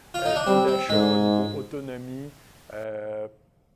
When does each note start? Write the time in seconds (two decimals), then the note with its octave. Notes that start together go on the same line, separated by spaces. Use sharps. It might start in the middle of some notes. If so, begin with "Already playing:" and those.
0.14 F4
0.25 D#4
0.36 D4
0.47 G3 C4
0.68 C4
0.89 G#2 G#3